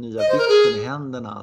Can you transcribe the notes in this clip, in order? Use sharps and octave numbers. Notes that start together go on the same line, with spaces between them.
D#5
C5
A#4
G#4